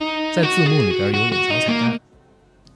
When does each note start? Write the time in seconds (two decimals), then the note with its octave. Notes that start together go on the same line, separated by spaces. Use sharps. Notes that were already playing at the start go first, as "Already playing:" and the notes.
Already playing: D#4
0.43 F#4
0.66 G#4
0.91 F#4
1.14 F#4
1.32 F#4
1.50 D#4
1.68 A#3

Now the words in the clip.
在字幕里边有隐藏彩蛋。